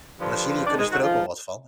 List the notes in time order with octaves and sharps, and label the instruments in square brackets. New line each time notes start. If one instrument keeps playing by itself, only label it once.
[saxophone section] G2 D3 F3
G#2 D4 D5
D#3
G#3 G#4
F#3 F#4
F3 F4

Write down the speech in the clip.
Brazilië kunnen ze er ook wel wat van.